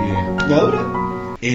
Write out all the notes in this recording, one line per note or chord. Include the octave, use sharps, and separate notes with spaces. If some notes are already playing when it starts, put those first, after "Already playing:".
Already playing: F#2 C#4 A#5
A#3
A#5
F#3
F6
A#3
B2 D#6
A#3 C#6
F#3 B5
F#3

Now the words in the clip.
idea. ¿Y ahora? Es